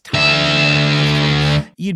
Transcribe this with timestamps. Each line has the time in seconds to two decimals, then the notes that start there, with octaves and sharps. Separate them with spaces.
0.14 D2 E5